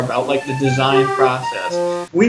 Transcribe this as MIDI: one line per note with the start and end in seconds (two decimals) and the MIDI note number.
0.19 0.37 48
0.37 0.60 81
0.65 0.83 79
0.90 1.25 67
1.43 1.68 82
1.68 2.03 53